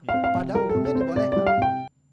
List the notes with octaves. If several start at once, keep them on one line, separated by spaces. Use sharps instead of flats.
F5
C4
F5
C3
G3 A#4
A4
C3
A4
C4
C5
C3 D5
G3 D5
F5
C3 G5